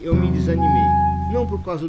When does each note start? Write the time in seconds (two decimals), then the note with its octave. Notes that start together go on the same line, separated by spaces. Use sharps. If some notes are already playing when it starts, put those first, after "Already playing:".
0.12 E2 C3 F#3
0.58 G#5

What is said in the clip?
eu me desanimei. Não por causa